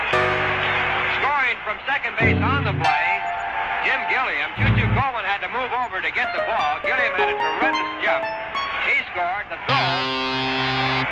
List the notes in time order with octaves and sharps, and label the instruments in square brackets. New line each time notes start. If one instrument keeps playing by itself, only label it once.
[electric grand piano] G1 F#4 B4 D#5 D6 A6
[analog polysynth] F#2 B2 D3
F5 G5 A5
[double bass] A#1 G#2
[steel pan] F5
D#5
D6
D5
C#5
G#4
A#5
D#4
C6
E5
A5
C#6
[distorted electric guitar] C3